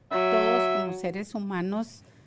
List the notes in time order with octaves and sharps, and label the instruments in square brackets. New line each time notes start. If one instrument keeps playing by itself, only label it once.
[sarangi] F#3 [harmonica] E5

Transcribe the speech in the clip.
Todos como seres humanos